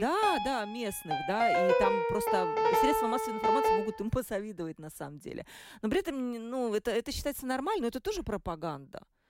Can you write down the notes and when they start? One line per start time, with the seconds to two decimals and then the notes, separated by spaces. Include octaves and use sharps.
0.23 G#5
1.11 G5
1.40 F5
1.54 C5
1.69 B4
1.83 A#4
2.27 A4
2.57 A4
2.65 A#4
2.73 A4
3.44 A4
3.64 A4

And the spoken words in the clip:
Да, да, местных, да. И там просто средства массовой информации могут им посовидовать на самом деле. Но при этом, ну, это, это считается нормально, но это тоже пропаганда.